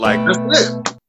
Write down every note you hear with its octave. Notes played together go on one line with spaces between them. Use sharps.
B2 A3 B4 G5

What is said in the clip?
Like That's it.